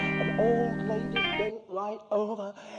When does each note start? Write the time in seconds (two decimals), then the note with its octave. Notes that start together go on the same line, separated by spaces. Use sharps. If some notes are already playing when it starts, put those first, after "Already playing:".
Already playing: D#3 G3 C4 G4
1.16 G4
1.24 F4
1.33 D#4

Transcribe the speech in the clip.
and old ladies bent right over